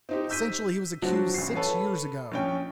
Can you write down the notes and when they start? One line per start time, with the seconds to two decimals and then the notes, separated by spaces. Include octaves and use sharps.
0.09 C4 D#4 G4
0.30 E6 G6 B6 D#7
1.02 F#3 C4 D4 F#4
1.34 A1 C7
1.55 A4 B4 C#5
2.32 A#1 C#4 G5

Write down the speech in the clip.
essentially, he was accused six years ago